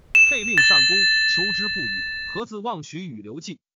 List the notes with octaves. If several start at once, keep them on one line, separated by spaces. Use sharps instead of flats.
E7
A6